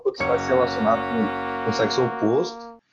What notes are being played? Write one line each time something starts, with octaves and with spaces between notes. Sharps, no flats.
F#1 A#3 C#4 F#4 C#5 C#7